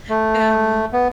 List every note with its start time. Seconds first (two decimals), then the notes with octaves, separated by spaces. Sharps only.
0.09 A3
0.93 B3